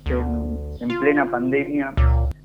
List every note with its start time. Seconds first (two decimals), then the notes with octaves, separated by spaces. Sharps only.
0.06 D2
0.90 F4
1.97 C#2 A#2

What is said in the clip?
En, en, plena pandemia